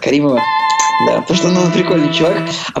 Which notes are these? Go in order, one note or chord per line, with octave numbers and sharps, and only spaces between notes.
A5 C6
E3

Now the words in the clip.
Каримова. Да, потому что ну, он прикольный чувак. А